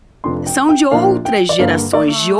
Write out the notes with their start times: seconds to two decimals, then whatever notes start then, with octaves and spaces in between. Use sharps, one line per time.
0.24 F1 F2 F3 D4 F4 C6
0.46 G5
0.69 G5
0.91 A#1 A#2 F3 A#3 D4 F5
1.25 G5
1.49 D5
1.59 G2 D3 A#3 F5
1.93 D5